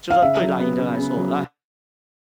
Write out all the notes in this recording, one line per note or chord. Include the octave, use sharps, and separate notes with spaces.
F5
C#3 E5
F#3
B3
C#3
C#3
F#3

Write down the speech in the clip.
就算对蓝营的来说，来，